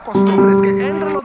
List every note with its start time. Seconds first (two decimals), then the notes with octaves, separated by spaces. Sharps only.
0.15 G3
0.38 G3